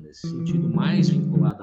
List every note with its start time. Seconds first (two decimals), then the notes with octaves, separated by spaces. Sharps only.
0.24 E3
0.39 E3
0.49 D3 F3
0.74 E3 G3
0.92 G3
0.99 D3 F3
1.35 D3 F3